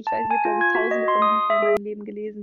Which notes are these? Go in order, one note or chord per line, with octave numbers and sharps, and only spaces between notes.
A5
G#5
F4
G#6
F#4
D#5
C6
D#6
E5
G#4